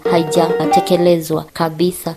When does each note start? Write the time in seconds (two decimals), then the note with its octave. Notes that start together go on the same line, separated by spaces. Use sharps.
0.05 F#3 A#4
0.27 A#4
0.35 F#3
0.49 A#4
0.64 D4
0.71 G4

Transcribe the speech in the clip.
haijatekelezwa kabisa.